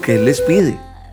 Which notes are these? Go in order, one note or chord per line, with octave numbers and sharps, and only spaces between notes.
C5
B4
B4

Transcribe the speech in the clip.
que Él les pide.